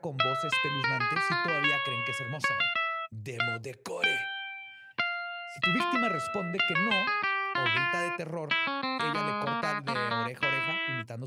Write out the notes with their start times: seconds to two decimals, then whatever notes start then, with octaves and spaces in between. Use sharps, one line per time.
0.20 E5
0.52 C5
0.84 A#4
1.00 G#4
1.16 G4
1.32 F4
1.48 G4
1.64 C#5
2.44 C#5
2.60 F5
2.76 E5
3.40 F5
4.04 G5
5.00 F5
5.64 E5
5.80 F4
5.95 E5
6.60 F5
6.75 C#5
6.91 C5
7.07 G#4
7.24 G4
7.55 F4
7.66 E4
7.76 F4
8.51 E4
8.67 C#4
8.83 C4
9.00 A#3
9.15 G#3
9.47 A#3
9.63 G#3
9.88 A#3
9.95 G#3
10.11 A#3
10.43 E4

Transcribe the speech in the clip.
con voz espeluznante si todavía creen que es hermosa. güey. Demo decore. Si tu víctima responde que no o grita de terror, ella le corta de oreja a oreja, imitando